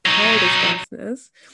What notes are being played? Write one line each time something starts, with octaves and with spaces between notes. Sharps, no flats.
F#3 D#4